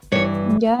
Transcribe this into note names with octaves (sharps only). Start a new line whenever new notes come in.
G2 E3 C#5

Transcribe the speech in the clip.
¿Ya?